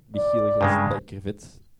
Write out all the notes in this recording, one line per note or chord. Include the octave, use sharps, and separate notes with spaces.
D5
G2 C#3 G#3